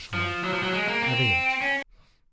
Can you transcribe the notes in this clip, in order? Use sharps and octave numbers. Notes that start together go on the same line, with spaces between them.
F3
F#3
F3
F#3
G#3
A#3
C4
C#4